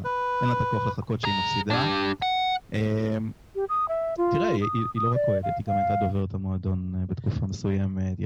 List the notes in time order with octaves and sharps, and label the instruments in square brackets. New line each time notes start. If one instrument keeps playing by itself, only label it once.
[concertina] B4
[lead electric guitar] G#4 A#5
D4 G4
F#5
[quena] G4
D#6
E5
F4
D#6
D#6
D5
F5
F5